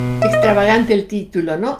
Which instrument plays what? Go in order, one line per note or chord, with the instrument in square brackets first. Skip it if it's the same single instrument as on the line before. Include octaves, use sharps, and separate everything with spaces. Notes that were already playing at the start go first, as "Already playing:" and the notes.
Already playing: [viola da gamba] B2
[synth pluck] E5
D#5
E5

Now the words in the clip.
extravagante el título, ¿no?